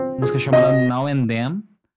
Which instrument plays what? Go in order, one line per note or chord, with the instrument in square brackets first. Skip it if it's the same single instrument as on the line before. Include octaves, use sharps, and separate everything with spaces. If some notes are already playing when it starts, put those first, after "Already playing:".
Already playing: [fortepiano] C4
G#4
[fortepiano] B2 [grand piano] D#5